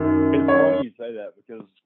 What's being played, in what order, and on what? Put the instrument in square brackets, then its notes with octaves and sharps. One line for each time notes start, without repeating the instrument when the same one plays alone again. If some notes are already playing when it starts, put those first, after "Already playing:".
Already playing: [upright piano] F#2 D#3
C#5